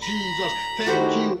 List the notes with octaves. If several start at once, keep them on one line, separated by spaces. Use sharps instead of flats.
A#5 B5
D#3 A3 E4 F#4 G4 C5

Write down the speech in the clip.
Jesus. Thank you,